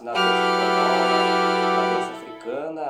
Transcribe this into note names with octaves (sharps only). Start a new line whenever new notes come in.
F#3 E4 G4 A4 B4 F#5 D6 F6